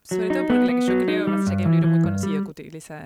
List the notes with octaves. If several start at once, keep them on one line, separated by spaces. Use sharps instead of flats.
F#3
D#4
B3
B3
F#3
D#4
G3
G2
E3
E3
G2
G3